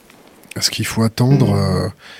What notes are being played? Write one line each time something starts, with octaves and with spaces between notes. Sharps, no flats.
D3 G3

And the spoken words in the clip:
Est-ce qu'il faut attendre